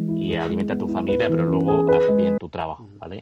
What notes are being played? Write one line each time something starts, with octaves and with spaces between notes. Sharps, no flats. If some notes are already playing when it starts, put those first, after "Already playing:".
Already playing: E3 G#3
E4
G#4
G#3
B3
E4
B4
E3
C#4
G#4
B4
G#3